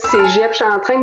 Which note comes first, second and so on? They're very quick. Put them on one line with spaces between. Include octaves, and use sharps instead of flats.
E6 B5 F6 A5 G#5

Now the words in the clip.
cégep, je suis en train